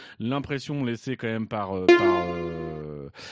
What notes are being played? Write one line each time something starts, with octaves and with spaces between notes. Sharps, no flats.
F4